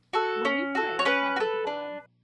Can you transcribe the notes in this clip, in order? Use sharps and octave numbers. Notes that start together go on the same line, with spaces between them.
F#4 A4
C#4
F#4 A4
C#5
C#4 B4
F#4
A4
D4